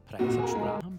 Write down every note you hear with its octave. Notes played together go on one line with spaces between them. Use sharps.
A#2 F#4
G#4
A#4
G#3